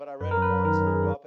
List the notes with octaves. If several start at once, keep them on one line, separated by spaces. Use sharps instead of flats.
F#2 B4
A#4
F#2
B4
F#3
D#3 A#4
F#2
G#4